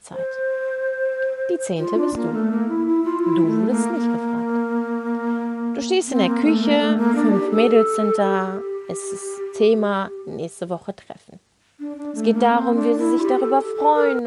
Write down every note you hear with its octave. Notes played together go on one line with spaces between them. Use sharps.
C5
F4
D4
A#3
A3
A#3
E4
E4
F4
E4
A3
A#3
A#3
C4
A#3
A3
A#3
A3
A#3
D4
G4
A4
G4
D4
D4
A3
A#3
C4
D4
E4
F4
G4
A4
A4
A#4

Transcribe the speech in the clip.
Zeit. Die zehnte bist du. Du wurdest nicht gefragt. Du stehst in der Küche, fünf Mädels sind da, es ist Thema nächste Woche Treffen. Es geht darum, wie sie sich darüber freuen